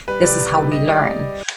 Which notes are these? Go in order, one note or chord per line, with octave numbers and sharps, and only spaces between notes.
G3 B4
C3 D5
C2
G3
G3 D#5
G3 D5
G3